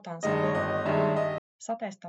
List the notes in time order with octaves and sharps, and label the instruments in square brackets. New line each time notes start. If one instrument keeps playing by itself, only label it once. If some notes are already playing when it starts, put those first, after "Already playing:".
[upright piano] G2 D#3 G#3 D#5
C#5
G1 D#5
G2 D#3 G#3 E5
D#5